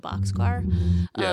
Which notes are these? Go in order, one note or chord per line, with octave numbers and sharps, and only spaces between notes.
G2
F#2
F2
F#2
F2